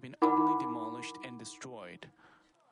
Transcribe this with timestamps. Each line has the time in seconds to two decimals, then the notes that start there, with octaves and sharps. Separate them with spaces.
0.22 D#4 E4 A#4 F#5 B5 D6